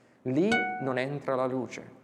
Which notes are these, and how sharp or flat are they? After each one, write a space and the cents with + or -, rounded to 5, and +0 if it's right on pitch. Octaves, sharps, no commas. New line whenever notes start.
F#5 +5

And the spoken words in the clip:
Lì non entra la luce,